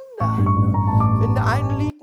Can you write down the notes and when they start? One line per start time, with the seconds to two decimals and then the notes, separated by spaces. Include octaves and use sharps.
0.20 A1 C#6
0.38 G2
0.46 C#6
0.56 A1
0.74 A1 A#5
0.87 A5
0.92 A1
1.00 D6